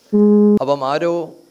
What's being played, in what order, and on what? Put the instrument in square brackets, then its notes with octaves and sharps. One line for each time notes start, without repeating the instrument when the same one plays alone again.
[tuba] G#3